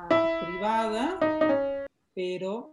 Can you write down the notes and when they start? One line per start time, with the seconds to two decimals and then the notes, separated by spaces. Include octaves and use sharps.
0.11 E4
1.21 D#4
1.41 D#4
1.49 C#4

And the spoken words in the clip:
privada, però